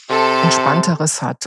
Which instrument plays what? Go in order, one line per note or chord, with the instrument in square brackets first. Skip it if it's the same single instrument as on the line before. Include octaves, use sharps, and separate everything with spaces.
[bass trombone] C3 [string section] A4 [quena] C6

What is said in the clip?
Entspannteres hat.